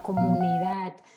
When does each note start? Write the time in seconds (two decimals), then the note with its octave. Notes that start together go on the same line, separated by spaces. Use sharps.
0.17 A#2 F3 B3 F5
0.41 F#5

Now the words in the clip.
comunidad